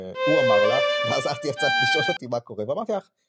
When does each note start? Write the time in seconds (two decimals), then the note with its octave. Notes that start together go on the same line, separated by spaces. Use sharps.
0.17 C5
0.64 D5
1.59 G5